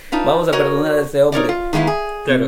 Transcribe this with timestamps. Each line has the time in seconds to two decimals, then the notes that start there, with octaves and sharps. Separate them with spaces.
0.12 D4 D#4 F4 B4
0.52 F#4 A#4 C#5 D#5
1.32 D#4 A#4 C#5 D5
1.49 F4
1.73 D#3 G#3 A#3 B3 E4
1.87 G#4